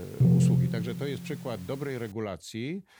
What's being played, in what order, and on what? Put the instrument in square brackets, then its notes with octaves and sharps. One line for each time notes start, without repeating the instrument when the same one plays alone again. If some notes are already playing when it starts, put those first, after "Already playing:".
[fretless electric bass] C3 F3